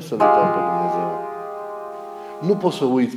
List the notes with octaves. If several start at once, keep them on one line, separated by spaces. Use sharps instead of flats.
G#3 F4 G4 F5